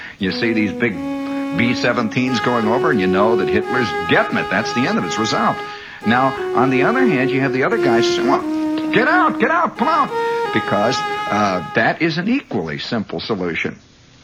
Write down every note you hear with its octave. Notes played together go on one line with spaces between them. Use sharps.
B3
C#4
G#4
F#4
F#4
G#4
G#4
G#4
G#4
F#4
F4
D#4
D#4
G#4
A#4
G#4